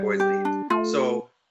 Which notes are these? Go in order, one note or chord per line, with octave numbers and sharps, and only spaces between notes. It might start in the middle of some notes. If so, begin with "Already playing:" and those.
Already playing: G3
G4
D4
A3 F4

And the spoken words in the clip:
Boys in the 80s. So